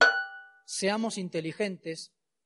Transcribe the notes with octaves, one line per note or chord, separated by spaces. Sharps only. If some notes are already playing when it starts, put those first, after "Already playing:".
F#6